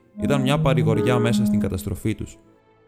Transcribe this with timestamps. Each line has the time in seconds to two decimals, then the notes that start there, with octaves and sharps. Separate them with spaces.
0.15 G#3 B3
0.52 D#3
0.90 G#3 D4 G#4
1.28 G#3